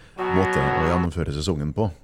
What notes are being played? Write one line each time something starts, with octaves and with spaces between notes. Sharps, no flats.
B2 F#3 F#4